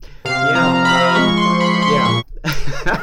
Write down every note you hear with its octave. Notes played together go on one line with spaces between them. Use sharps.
C3 F5
F3 A#5
F3 B5
G#3 C#6
C6
F3
B5
F3
C6
A#2 C#6